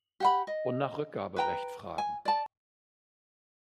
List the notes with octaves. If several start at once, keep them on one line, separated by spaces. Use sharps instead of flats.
G4 F#5 B5
D#5
B4 G5 A#5
G#5
D5 A5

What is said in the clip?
und nach Rückgaberecht fragen.